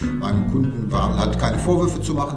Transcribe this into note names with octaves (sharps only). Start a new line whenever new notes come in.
D2 B3
G#2 F#3 A#3
C#3
B1 B2 F3
G#1 G2